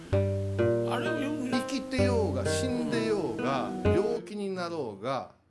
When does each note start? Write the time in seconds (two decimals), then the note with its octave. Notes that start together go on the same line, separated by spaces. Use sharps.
0.12 G2 G3
0.59 A#2
1.06 D#4
1.52 C4
1.99 G2 G3
2.06 F#2
2.14 F2
2.20 F#2
2.46 D#3
2.92 E4
3.39 B3
3.85 F#2 G#3